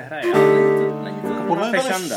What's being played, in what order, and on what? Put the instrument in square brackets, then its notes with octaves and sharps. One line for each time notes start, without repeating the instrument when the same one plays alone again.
[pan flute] F4
[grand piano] D3 A3 D#4 A4 [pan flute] G4
[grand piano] G3 A#3 D4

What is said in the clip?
hraje, ale není to, není to zrovna fešanda.